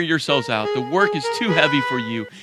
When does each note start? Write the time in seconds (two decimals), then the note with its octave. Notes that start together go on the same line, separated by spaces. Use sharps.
0.29 A#4
0.65 G#4
1.00 G#4
1.25 A#4
1.48 G#4 B4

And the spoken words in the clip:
yourselves out. The work is too heavy for you.